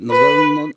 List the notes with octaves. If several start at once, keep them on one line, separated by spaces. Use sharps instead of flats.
B4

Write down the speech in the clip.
nos va una,